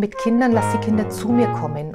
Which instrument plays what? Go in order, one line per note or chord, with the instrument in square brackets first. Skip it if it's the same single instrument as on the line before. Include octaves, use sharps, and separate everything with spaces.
[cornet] C5
[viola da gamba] G#2 [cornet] A#4
[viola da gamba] F#2
[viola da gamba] A#2 [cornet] G#4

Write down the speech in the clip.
mit Kindern, lass die Kinder zu mir kommen.